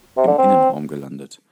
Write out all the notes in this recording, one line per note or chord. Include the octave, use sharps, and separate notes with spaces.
C3
D3
C4